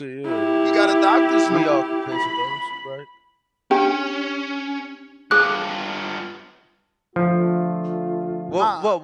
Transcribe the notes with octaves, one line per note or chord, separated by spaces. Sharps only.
E4 G4
B5
C#4 D4 G4 G5
G2 F4 G#4 D6 F#6
D3 F3 A3 F4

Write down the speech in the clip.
Yeah, yeah, He got a doctor's note. We all could pay for those. You right? What Ah. what